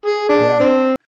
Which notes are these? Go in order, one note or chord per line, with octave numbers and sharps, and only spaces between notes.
G#4
D4
C4